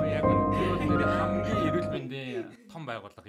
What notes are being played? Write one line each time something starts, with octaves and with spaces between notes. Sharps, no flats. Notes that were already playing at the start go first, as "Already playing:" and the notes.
Already playing: G#1 G2 F3 D#5 D#6
G#1 G2 F3 C5 C6
G#1 G2 F3 D#6
F6
D#5 D#6
G#1 G2 F3 D#5 D#6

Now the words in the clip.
Оо яг үнэ. Тэр бол нэр хамгийн эрүүл мэндийн том байгууллага.